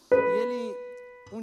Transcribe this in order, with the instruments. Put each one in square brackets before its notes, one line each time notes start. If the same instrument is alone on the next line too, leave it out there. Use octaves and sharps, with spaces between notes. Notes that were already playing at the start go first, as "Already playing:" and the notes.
[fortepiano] B4